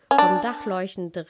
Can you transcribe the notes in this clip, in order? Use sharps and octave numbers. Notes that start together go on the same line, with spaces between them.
C#4
D4